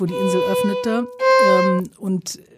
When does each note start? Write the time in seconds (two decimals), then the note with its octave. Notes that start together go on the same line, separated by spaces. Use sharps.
0.11 B4
1.22 C5